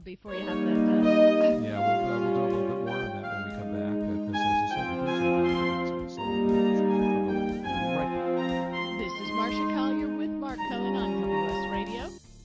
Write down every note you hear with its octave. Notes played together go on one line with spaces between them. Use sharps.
G3 A#3 D#4 C#5
D#5
G3 C#4 F4 F5
G5
G#3 D#4 F5
G#5
F3 C4 F4 G5
G#5
C6
G3 A#3 D#4 A#5
A#5
G#5
G5
F3 C4 F4 G#5
A#5
C6
G#3 D#4 C6
G3 C#4 F4 A#5
A#5
A#5